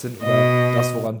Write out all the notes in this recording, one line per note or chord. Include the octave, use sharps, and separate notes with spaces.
B2 D#5